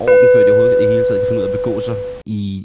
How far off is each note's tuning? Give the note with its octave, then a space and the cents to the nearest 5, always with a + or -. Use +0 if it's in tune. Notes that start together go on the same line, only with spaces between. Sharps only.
B4 +20